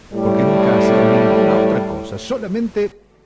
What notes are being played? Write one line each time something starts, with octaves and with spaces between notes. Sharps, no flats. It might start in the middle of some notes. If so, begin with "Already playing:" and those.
A2 G3